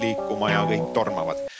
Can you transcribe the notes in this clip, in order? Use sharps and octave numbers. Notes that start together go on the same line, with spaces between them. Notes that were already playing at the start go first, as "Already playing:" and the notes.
Already playing: C#4
G3
B2 E3
B1
C#4